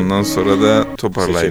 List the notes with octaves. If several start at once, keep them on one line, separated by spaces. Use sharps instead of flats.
D#3 C#4